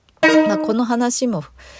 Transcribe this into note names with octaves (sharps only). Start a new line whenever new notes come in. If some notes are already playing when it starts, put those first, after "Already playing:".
D#4
A#4
D#4